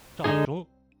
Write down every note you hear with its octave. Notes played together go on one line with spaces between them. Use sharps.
D3 G#3 D#4 G#4